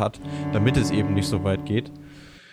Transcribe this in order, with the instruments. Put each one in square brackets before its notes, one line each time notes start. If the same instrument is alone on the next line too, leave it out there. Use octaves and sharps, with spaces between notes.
[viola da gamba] F#2 D3